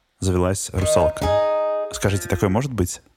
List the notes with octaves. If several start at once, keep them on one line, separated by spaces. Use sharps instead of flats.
D#3 D#4
D#4 G#4
F3